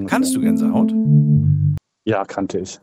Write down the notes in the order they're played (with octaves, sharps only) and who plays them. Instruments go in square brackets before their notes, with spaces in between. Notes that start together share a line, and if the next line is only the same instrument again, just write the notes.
[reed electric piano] C4
A3
A3
D3
G2